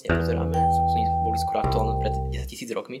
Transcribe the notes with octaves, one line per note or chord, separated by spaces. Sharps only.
E2
G5
C2